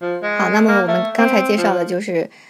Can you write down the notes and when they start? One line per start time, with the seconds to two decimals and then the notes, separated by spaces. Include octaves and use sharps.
0.02 F3
0.22 G#3
0.68 A#3
0.88 A3
1.18 C4
1.58 F3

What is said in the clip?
好，那么我们刚才介绍的就是